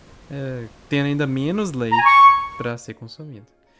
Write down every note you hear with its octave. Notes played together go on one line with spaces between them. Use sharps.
A#5
G#5
C#6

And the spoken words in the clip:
é, tendo ainda menos leite para ser consumido.